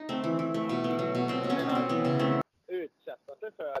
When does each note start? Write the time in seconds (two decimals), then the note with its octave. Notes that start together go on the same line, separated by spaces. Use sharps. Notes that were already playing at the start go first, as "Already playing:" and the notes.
Already playing: D#4
0.09 A3 C4
0.24 E3
0.39 E3
0.54 A3
0.69 B2
0.84 B3
0.99 F#3
1.15 B2
1.29 B2 C4
1.44 B2
1.49 B3 C#4
1.59 B2
1.69 C4
1.75 B2
1.89 E3 B3
2.05 C#3
2.19 A3 C4